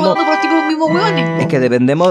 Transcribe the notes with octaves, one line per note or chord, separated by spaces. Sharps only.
G4 G5 B5
E3 B5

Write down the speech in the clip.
votando por los tipos mismos hueones. po. es que dependemos...